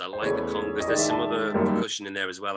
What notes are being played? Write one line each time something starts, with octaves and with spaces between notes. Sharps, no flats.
C5
E2 C#3 E3 A3 C#5
D#5
G#2 D#3 G#3 D5
E5
A5
F#2 D#3 G3 A#3